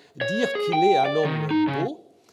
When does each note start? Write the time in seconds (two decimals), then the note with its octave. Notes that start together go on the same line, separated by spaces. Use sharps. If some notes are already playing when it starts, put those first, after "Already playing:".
0.21 C#5
0.55 G#4
0.73 G5
1.05 D5
1.25 D#3
1.51 D#4
1.68 C#3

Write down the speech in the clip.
dire qu'il est un homme beau,